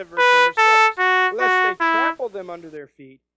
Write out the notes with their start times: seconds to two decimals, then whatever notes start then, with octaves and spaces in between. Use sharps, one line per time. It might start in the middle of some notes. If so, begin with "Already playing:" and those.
0.18 B4
0.58 A4
0.99 F#4
1.40 F#4
1.80 E4